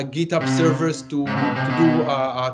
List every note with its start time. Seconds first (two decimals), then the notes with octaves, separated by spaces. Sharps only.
0.40 C3
1.26 G#2
1.37 C3
1.41 B2
1.56 C3
1.70 B2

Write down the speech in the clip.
GitHub servers to to do uh, uh,